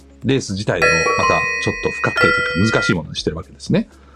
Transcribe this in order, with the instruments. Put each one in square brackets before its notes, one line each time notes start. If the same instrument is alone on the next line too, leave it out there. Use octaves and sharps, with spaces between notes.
[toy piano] B4 D5 D#5 [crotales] A#6 B6 D#7
[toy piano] G#4 A#4
C6
[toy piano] B4 D#5 [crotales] F6 B6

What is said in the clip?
レース自体をまたちょっと不確定というか難しいものにしてるわけですね。